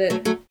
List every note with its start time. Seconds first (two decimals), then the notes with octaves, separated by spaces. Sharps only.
0.10 F#3 A3
0.25 F#3 A3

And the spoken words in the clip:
it